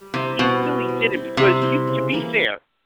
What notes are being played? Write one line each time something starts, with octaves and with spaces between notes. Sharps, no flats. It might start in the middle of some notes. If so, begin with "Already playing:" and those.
Already playing: G3
C3 C4 E4
B2 G3
C4 E4
G3
C4 E4
C3 G3
C4 E4
C#3
E3 G3 A#3